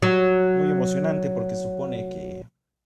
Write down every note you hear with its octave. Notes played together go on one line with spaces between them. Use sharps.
F#3